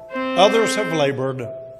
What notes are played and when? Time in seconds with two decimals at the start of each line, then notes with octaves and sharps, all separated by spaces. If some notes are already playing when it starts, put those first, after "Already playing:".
0.11 C4 C5